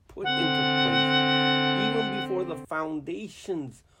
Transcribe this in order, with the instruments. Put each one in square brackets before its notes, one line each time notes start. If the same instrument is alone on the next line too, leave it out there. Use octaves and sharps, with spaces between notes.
[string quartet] D3 C4 [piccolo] F#5